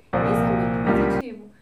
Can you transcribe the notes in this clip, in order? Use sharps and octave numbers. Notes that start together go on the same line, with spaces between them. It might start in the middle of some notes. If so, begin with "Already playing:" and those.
C2 A#2 F3 C4 F4
C#2 C#3 G3 A#3 F4